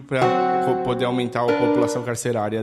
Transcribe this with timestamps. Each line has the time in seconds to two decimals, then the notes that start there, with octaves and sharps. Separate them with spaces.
0.21 F#3 C4 F#4
1.48 D4 A#4 B4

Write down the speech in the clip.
para poder aumentar a população carcerária